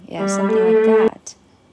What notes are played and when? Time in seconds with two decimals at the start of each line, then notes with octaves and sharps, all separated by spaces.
0.19 G3
0.48 A3